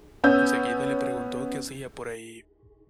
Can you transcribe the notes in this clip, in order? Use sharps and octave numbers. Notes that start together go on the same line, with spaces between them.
B3 C#4 E6 G6